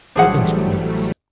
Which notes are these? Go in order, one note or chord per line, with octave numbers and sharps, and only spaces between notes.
A1 F#3 G3 A3 D4 G#4 C5 F#5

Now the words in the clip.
war ganz kurz.